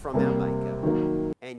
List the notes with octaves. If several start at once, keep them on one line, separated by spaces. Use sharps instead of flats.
C3 G3 A#3
D#3 F#3 A#3